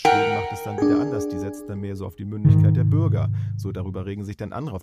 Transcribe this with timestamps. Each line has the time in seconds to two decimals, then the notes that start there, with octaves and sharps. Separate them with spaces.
0.05 A#4 F#5 G5
0.78 D4 G#4
2.45 G#2 C3 D#3